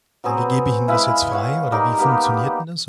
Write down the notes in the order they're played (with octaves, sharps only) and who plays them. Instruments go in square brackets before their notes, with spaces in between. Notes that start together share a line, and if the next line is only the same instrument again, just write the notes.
[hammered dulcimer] F#3 B3 C4 G#4
G#3 E4 B4 F5
C#5 F5 F#5
G3 D#4 A#4 D6
A#3 B3 G4